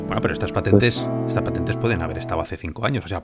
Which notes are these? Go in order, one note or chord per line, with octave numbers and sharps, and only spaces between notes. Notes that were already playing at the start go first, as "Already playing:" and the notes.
Already playing: G2 E3 A3
B2 A3 C4 E4
E4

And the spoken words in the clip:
Bueno, pero estas patentes pues, estas patentes pueden haber estado hace cinco años, o sea,